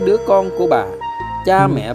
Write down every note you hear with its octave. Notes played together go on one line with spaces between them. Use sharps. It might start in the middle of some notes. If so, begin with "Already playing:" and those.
A#4
A#5
C#3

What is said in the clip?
đứa con của bà. Cha mẹ